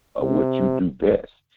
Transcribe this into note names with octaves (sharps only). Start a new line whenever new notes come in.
C3